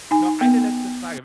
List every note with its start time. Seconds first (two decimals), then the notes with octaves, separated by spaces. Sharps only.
0.11 D#4 G#5
0.41 B3